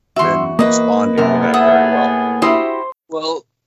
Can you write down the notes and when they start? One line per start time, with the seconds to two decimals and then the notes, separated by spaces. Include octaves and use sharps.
0.16 E2 F#4 E5 C6
0.59 A#3 B4 D#5 D#6
1.17 F#2 A2 C3 B3 G#4 A#4
1.54 E5 F#5 D#6
2.42 E4 F#4 G4 C5 C6 D#6